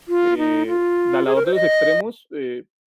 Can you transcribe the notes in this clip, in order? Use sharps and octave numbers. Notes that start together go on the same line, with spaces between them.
F4
D#4
F4
G#4
A#4
C5
D#5